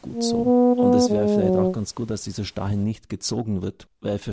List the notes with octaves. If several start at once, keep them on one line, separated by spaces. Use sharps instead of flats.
A#3
B3
B3
G#3
F#3